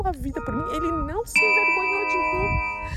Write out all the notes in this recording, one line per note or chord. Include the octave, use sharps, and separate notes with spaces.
A#4 D#6
G#2 D#4 B5 D7 E7